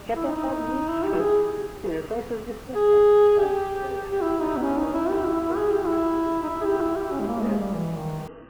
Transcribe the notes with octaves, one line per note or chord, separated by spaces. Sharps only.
E4
D#4
E4
G4
G#4
G#4
G4
G4
E4
D#4
B3
C#4
D#4
E4
G4
E4
E4
G#4
G4
E4
D#4
E4
G#4
G4
E4
G4
C#4
G#3
A#3
G#3
G3
E3
D#3